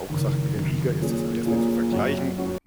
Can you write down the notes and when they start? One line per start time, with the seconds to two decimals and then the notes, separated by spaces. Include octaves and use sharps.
0.10 F#1 F#2 D#3
0.55 F#1 F#2 D#3
1.01 A#2 A#3 C#4 G#4
1.46 A#2 A#3 C#4 G#4
1.91 F#2 F#3 C#4 F#4
2.37 F#3 C#4 F#4